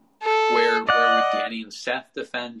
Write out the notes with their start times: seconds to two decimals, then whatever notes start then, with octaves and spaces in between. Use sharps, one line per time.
0.23 A4
0.89 D5 D#5 F#5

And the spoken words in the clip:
like where where would Danny and Seth defend?